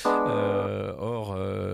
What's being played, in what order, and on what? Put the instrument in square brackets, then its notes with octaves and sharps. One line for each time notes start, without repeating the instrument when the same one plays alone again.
[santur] G#3 B3 D4